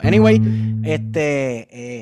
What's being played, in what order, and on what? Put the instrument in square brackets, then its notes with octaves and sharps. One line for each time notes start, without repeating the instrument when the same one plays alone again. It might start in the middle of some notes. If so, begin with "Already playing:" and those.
[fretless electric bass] A2